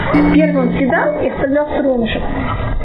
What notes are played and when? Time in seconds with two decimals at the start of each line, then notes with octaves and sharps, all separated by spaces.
0.13 F3 D4 C#7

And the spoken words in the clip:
Первый он съедал и оставлял второй на шаббат.